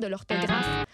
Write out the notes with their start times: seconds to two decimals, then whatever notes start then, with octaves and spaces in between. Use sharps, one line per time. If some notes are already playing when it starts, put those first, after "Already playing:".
0.31 F3
0.49 E3 F3 G3 G#4 F#5
0.65 G#1 D3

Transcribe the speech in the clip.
de l'orthographe.